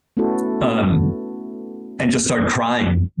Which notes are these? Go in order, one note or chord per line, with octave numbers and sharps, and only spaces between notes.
A3 B3 C#4 E4 F#4 A4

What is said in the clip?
um, and just started crying.